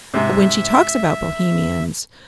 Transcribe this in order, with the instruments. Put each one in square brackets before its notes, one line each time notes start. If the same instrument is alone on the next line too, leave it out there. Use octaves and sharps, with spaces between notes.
[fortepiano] G#2 C3 [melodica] E5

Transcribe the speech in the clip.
when she talks about Bohemians.